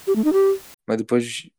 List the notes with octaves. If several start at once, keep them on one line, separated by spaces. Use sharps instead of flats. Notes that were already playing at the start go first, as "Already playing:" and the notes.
G4
A3
D#4
G4